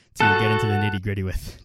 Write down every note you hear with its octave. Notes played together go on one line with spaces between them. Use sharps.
F#4 A4 A5 F#6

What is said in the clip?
to get into the nitty gritty with.